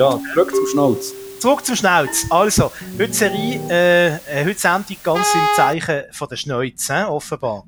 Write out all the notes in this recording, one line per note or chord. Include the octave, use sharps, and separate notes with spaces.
C#4
G4
E4
F#3
A#2
G#3
G4
D#3
B3
G#4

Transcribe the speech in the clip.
Ja, zurück zum Schnauz. Zurück zum Schnauz. Also, heute Serie, äh, äh, heute Sendung ganz im Zeichen von der Schnauz, äh, offenbar,